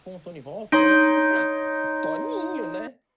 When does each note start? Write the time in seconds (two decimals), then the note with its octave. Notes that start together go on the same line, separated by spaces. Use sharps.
0.72 D#4 C#5 C6 D7